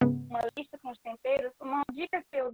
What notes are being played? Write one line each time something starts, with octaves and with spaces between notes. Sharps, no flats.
G#2 C#3 G#3 A3 B3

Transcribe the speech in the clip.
uma lista com os temperos, uma dica que eu